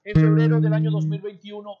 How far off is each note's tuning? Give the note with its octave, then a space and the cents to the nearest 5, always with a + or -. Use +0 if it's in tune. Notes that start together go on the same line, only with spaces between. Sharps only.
D#3 +5